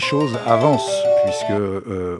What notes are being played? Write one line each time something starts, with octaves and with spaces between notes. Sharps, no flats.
C5
A#5
G#3
E4
A4
G4
G3
F#4
A4
A3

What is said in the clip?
choses avancent puisque euh,